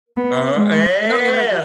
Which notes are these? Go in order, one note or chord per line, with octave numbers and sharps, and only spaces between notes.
B3
G#3